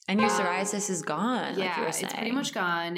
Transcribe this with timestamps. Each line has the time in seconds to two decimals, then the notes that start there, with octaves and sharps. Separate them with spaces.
0.19 G#4 C5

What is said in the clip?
And your Um, is gone. like you yeah, were it's pretty much gone.